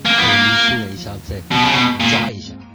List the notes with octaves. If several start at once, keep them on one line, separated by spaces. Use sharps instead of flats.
A#3
B3
A#3
B2
C#3
B2
A#2